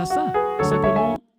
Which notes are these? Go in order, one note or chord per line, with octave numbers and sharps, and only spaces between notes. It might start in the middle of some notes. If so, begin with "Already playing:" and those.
Already playing: F#2 F#4
F#4
G#4 B4
D2 D3 F#3 A4 C#5
A4 C#5
C#5 E5
E5 G#5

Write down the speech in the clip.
à ça. Simplement,